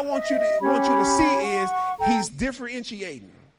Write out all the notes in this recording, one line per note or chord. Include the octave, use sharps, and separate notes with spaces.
D#5 E5
C#4 G4 C#5 B5
F#5 C#6
A4 G5 A#5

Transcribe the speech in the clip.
want you to want you to see is he's differentiating.